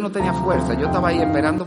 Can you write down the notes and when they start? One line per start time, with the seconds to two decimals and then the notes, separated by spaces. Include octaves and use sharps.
0.20 D2 C3 F3 A#5
0.53 D2 C3 F3
0.85 F2 C3 D#3 G5
1.18 G2 D#3 F5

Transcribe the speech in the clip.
no tenía fuerza, yo estaba ahí esperando